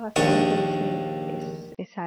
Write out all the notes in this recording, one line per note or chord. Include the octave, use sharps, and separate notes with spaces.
A#1 D#2 D4 C#6 D#6